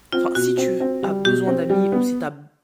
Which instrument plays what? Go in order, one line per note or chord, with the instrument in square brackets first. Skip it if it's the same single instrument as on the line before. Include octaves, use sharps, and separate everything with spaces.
[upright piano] C4 [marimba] F4
[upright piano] B2 [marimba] F#4
[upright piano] C4
C4
G3
[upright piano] B2 [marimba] G4
[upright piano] C4
G3
B3